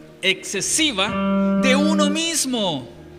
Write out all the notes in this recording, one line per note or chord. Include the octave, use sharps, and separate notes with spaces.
G3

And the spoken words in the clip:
excesiva de uno mismo.